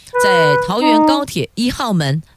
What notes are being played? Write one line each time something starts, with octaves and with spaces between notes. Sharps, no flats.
B4
D#4